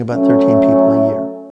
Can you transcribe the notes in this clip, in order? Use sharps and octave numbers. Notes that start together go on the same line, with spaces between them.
F#3 A3 C#4